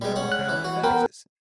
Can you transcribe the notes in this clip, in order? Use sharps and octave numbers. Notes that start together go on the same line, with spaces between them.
G3 G#3
C#4 F#5
F#6
E3
F#4
B3 A#4 G5